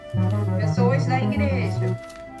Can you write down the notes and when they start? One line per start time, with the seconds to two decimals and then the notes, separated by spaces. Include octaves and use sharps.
0.13 A#2
0.17 G#2 F#3
0.32 G#3
0.47 F#3
0.62 D#3
0.77 A#2 F#3
0.92 D#3
1.07 E3
1.21 G#3
1.36 F#2 G#3
1.51 F#3
1.56 G#2
1.63 E3
1.66 F#3
1.76 A#2
1.81 F#3